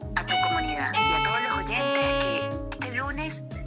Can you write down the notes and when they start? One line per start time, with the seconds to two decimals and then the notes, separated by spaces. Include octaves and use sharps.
0.28 F#5
0.93 A4
1.74 C#4